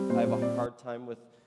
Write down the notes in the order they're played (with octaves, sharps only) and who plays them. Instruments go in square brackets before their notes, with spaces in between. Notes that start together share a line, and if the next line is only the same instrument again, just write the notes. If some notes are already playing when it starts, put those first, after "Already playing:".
Already playing: [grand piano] G3 C4
A#2 C5
A#2
C4 D5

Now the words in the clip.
I have a hard time with